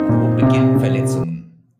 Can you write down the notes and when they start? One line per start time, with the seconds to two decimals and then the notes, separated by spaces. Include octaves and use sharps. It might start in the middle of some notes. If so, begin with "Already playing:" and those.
Already playing: C4 D#4
0.09 A#2
0.42 C3
0.76 C3